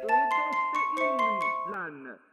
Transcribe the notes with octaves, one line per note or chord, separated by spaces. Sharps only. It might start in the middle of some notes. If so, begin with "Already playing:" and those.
Already playing: C5 E5
A5 A6
C6 C7
C6 C7
C#6 C#7
C5 E5 C#6 C#7
C6 C7
C#6 C#7